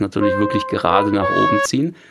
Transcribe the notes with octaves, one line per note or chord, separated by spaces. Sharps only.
C5
B4
C#5